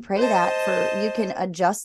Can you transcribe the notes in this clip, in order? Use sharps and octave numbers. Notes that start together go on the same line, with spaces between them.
C5 D#5 A5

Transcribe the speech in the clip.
pray that for you can adjust